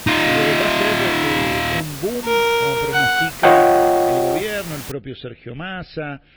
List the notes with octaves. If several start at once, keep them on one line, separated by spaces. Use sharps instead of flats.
D#4 F4
A#4
F#5
F4 C#5 D#5 F#5 G5